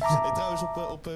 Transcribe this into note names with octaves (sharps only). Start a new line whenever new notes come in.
E5 A5 A#5 D6